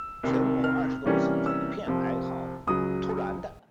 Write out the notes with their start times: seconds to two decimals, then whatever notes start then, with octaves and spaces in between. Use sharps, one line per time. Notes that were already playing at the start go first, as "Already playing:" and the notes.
Already playing: E6
0.23 C2 C3 D#3
0.64 F6
1.04 C3 E3 G3 A#3 C#4
1.46 E6
1.86 C2 C3 F3
2.67 C#2 C#3 F#3 D#6